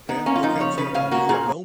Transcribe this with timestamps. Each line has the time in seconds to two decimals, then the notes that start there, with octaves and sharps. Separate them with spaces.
0.09 B3 D#4
0.26 A#3 C#4
0.36 F4
0.43 F3 D#4
0.60 C#3 C#5
0.78 C#3 B4
0.94 C#3 F5
1.11 A#3 F#4
1.29 A#2 G#4